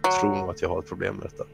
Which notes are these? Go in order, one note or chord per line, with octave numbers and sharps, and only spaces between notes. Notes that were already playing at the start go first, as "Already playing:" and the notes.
F#3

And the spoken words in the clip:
tror nog att jag har ett problem med detta.